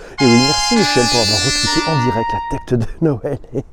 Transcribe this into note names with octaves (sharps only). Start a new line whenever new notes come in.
F5 G#5 C6
D4
A#5